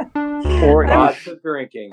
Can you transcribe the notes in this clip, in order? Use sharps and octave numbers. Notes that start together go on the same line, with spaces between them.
D4
D2